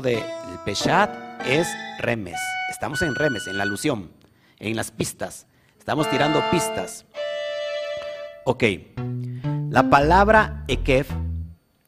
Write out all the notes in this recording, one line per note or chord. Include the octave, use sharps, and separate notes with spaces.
E4
A#2 D5 F#5
A3 G5 G#5 A6 B6
F#5
F#6
A3 A4 F5 D6
D5 E5
B2
D3
C4
B1
D2
E1
E2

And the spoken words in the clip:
del Peshat es remes. Estamos en remes, en la alusión, en las pistas. Estamos tirando pistas. Ok. La palabra Ekef,